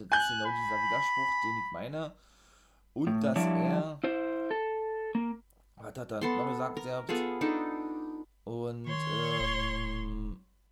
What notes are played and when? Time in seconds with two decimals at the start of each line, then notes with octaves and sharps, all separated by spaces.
0.12 G#5 F#6 G6
0.46 B5
3.07 A2
3.36 F3 G3 D4 E4 G4 C#5
4.04 E4 C5
4.51 A4
5.15 A#3
6.21 B3 A4 C6
6.77 A#4
7.09 B3 F4 G#4 A4
7.41 D4 D#4 A4
8.86 D#3 C#5 C6
9.40 D#1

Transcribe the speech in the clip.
Das ist genau dieser Widerspruch, den ich meine. Und dass er, was hat er dann noch gesagt, gehabt? Und, ähm,